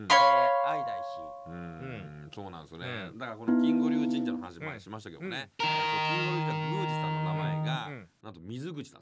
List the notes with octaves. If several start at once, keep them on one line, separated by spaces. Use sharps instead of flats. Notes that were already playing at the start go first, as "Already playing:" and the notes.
C#5 F5 B5 C6
B3 D#4 E4
D#3 A#4